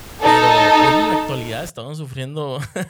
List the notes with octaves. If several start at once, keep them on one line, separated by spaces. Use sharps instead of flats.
D#4 A4